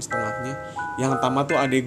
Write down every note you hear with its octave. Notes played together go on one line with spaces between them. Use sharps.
C5 D#5 G#5 E6 G6 B6
G#5 B5 F#6
A#4 F5 G5 D#6 E6 F#6
F#6 G6 A6 C7 D#7 E7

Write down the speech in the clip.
setengahnya. Yang tamat tuh adek